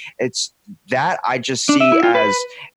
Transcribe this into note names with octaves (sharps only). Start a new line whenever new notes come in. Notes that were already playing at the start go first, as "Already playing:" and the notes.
D4
E5
E4
F4
B4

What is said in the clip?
it's that I just see as